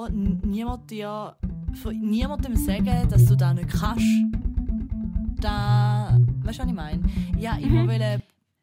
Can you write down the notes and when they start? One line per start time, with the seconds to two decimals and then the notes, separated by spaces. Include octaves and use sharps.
0.09 E3
0.26 F3
0.43 G3
0.68 D3
1.43 F3
1.49 E3
1.68 C4
1.85 A3
2.21 G3
2.39 C4
2.55 D4
2.68 G3
2.79 G3
2.92 E3
3.04 D3
3.15 B2
3.27 C3
3.63 D3
3.74 E3
3.85 B3
3.97 A3
4.33 B3
4.45 B3
4.57 B3
4.69 A3
4.80 C4
4.91 A3
5.04 F3
5.15 A3
5.28 B3
5.39 C4
5.48 B3
5.57 C3
5.65 B2
6.09 B2
6.28 C3
6.45 D3
6.63 F3
6.81 E3
6.92 F3
7.04 G3
7.16 F3
7.33 E3
7.52 D3
7.69 B2